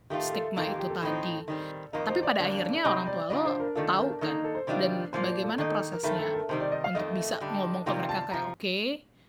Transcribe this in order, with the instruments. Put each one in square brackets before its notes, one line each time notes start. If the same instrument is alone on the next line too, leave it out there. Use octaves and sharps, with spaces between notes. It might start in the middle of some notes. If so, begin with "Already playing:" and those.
[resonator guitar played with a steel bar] D#3 A3 D4 F4 [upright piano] G4
[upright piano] A4
[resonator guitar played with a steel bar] F2 D#3 A#3 F4 [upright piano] A4
[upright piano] G4
G4
A4
[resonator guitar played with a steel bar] A2 F3 C4 D#4
D#3 G3 C4
[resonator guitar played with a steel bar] F2 D#3 A#3 D#4 [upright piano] A#4
[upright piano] C5
D5
[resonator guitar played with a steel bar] F2 D3 G3 A#3 D4
[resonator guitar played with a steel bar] C3 G3 C4 D#4 [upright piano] D#5
[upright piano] D5
[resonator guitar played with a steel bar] D3 G3 D4 F4 [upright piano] D#5
[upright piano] C5
A#4
[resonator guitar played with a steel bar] D#3 A3 D4 F4 [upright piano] A4
[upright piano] A#4
[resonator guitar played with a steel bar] D#3 A#3 D#4 [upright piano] A4
[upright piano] A4
C5
[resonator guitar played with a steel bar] C3 D#3 G3 D4 F4
[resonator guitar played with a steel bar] A#2 F3 A#3 F4 [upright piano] C5
[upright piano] D5
A4
[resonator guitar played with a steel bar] D#3 A#3 D#4 [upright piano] A4
[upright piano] A4
A#4
[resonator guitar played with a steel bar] G2 D#3 A3 C4 [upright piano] A#4
[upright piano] A4
A#4
[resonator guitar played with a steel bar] C3 D#3 G3 [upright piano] C5
[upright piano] D5
D#5
F5
[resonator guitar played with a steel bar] F2 D#3 A3 [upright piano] D#5
[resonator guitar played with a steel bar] D3 G3 D4
[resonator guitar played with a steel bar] C3 D#3 G3 A#3 F4 [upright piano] G5
[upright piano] A5
[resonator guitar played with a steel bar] C3 F3 [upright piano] A#5